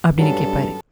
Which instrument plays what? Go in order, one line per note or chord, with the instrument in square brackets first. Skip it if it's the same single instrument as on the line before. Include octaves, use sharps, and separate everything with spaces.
[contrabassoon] G2 [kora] F#3 C#4 [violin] B3 A4